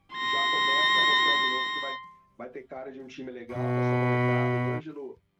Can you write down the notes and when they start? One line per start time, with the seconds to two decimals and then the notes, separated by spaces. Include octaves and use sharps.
0.16 C6 A#6
3.53 B2